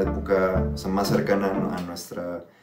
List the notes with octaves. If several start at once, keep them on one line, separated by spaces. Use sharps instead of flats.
D2 D3 F3 A3 D4
D2 D3 F3 A3 D4
D3 A3 D4 F4
D3 A3 D4 F4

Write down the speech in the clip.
época más cercana a nuestra,